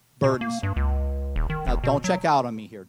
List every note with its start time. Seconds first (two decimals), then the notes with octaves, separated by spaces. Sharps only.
0.24 B2
0.41 A#3
0.63 G2
0.76 C#2
1.36 D#1
1.50 D#3
1.67 E1
1.84 B2
2.04 F#3